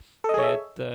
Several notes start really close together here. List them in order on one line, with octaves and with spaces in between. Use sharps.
A4 D#5 G#4 C#5 E5